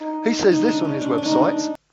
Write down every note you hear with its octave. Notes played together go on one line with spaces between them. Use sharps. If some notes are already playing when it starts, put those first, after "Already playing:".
Already playing: D#4
D#4
D4
C#4
D4
D4
D#4
D4